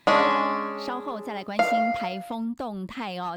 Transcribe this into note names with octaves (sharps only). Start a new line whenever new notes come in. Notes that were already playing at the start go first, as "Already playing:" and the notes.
G#3 C#4 D4
F5